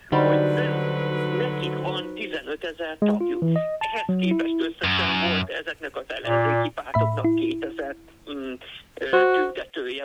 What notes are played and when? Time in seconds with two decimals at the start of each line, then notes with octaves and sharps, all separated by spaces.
0.12 D3 F#3 G3 D#4 F#4 B4 C5
3.02 G#3
3.21 F4
3.42 E3
3.56 D#5
3.81 A5
4.09 F#3
4.31 E4
4.84 F#2
6.25 A#2 D5
6.94 A2 E5 B5
7.25 E4
9.13 F#4 C5